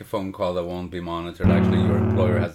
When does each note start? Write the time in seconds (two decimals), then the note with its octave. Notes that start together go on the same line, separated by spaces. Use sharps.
1.44 F#2 A2 F#3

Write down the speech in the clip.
a phone call that won't be monitored. Actually, your employer has